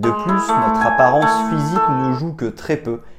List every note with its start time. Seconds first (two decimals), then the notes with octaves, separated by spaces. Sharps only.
0.03 G#3
0.29 E4
0.49 A3
0.81 G#5
1.22 A3
1.76 A4